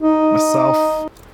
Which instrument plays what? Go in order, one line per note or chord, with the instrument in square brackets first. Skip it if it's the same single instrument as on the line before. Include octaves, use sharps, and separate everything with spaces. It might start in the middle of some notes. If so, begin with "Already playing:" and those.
[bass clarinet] D#4